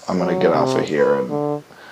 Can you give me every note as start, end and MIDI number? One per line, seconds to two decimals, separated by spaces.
0.17 0.51 54
0.53 0.80 48
0.98 1.22 71
1.30 1.55 50